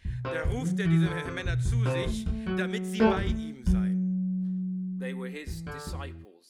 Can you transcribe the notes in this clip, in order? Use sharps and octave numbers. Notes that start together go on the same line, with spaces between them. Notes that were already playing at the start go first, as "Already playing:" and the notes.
B2
C3
C3
F#3
E3
D3
C3
B2
B2
C3
A3
A3
F#3
A3
G3
G3
A3
F#3
E3
D3
E2